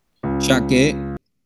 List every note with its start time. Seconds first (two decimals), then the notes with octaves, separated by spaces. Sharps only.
0.23 C#2